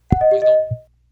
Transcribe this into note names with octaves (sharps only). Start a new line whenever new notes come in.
F#5
D#5
G4
D#5